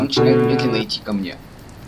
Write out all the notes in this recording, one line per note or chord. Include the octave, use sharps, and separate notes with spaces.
B2 D3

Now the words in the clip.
он начинает медленно идти ко мне.